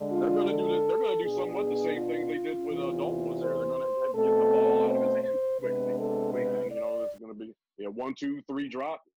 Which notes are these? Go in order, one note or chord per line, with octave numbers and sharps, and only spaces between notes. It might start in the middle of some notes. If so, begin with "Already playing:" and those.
Already playing: D3 G#3 D4
F4
A4
B2 B3 D4 G#4
F4
E2 C3 E3
C5
B2 A3 C4 A4
C5
C5
C3 G#3 B3 D4 B4
A4
B4
D5